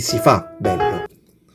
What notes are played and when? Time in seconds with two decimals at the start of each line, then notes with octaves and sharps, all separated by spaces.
0.09 E4
0.65 F#4
0.80 G#4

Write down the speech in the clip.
si fa bello.